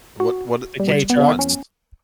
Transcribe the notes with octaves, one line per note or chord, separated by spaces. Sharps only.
F#4
G3
B3
C#4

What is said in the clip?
What? What? The which K one? trucks.